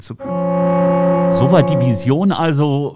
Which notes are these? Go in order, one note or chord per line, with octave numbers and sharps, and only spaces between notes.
F3 C#4